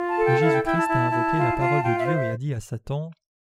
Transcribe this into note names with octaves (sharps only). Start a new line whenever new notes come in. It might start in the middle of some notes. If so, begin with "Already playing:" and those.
Already playing: F4
A5
A4
G5
E4 F5
G5
E4 G5
A5
E4
E4
F4
F4
F4 G5
E5
C5
E5